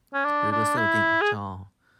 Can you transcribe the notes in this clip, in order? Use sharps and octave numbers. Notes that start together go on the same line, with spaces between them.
C#4
D4
D4
E4
G#4